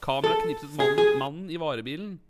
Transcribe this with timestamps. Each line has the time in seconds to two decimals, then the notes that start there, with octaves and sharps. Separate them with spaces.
0.24 A4
0.80 G#4
0.98 G#4